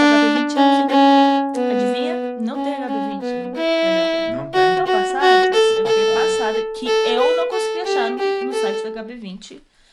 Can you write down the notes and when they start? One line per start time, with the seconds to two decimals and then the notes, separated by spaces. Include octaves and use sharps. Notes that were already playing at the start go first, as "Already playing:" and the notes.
Already playing: D4
0.56 C#4
0.89 C#4
1.56 B3
2.55 C#4
2.88 C#4
3.21 B3
3.55 E4
4.54 F#4
4.87 F#4
5.20 F#4
5.53 A4
5.86 A4
6.86 A4
7.19 B4
7.52 A4
7.85 G4
8.18 G4
8.52 A4